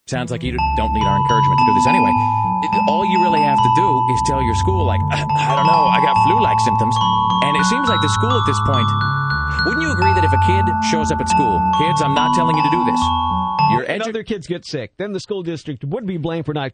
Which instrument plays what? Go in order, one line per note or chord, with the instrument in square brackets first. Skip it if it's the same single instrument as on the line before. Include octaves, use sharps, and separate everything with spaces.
[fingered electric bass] E3
C#2
[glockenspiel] A5
[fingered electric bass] E3
[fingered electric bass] C#3 [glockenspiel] B5
[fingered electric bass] C#3 [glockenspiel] B5
[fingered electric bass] B3 [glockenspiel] A5
[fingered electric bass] B3 [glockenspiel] G#5
[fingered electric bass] A2
F#3
[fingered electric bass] G#3 [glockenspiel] A5
[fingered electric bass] G#3
[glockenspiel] A5
[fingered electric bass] C#4
[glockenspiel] A5
[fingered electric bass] B2 [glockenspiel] B5
[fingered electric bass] B2
C#2
F#2
A3
D3
[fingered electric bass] D3 [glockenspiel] A5
[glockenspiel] C#6
[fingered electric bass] F#3 [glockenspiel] B5
[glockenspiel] A5
G#5
[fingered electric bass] F#3
[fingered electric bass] A2 [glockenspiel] A5
[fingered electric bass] A2
A2
[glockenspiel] C#6
[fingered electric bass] F#3 [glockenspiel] B5
[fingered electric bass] F#3 [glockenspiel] C#6
[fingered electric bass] F#3 [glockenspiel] F#6
[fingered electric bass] G#2 [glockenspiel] E6
[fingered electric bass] G#2
[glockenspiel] D6
[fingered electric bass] G#2
[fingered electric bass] C#3 [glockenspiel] D6
[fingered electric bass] C#3 [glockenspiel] F#6
[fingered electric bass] D2 [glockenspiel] F#6
[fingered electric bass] E3 [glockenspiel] F#6
[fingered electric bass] F#2
[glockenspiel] A5
[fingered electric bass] F#2
A3
A3
E2
[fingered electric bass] F#3 [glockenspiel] A5
[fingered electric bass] F#3
[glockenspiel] C#6
[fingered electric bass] D3
[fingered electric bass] B3 [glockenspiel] B5
[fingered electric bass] E3
[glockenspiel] G#5
A5
[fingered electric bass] B3
[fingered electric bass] E2 [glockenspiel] C#6
[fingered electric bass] F#3
[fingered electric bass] D3 [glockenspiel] A5